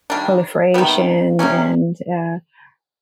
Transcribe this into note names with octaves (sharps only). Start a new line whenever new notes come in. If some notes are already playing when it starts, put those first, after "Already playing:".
D#3 G3 A#3 D4
C3 D#3 G3 B3
C3 F3 A#3 C#4